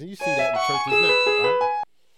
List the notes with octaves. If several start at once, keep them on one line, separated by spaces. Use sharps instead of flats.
C#5 G#5
E5
F#5 C#6
G#5
G#4 E6
B4
G#4
B4
G#5